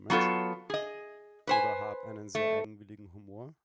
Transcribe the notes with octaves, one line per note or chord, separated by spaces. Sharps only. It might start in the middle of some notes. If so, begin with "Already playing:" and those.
F#3 B3 F4 A4 C#5
G#4 D#5
B4 C5 G#5
A3